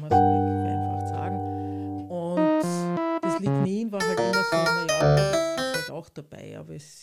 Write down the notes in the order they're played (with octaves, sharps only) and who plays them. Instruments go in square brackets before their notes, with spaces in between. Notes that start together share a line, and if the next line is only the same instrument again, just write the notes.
[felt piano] G2 A#4 F#5 G5
[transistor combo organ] D#4
F3
E4
E4
C#3
[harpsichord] A4
A#2
A#4
E3
A#4
D#5
D2
G3
E4
C4
B4